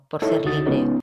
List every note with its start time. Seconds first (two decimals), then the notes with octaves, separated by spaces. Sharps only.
0.22 D#4 E4 A4 C#5 D#5
0.45 C#2 D3 D#4 F#4 D#6 A6
0.66 C#3 F3 G#3 B3 C#4 D#4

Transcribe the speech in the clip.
por ser libre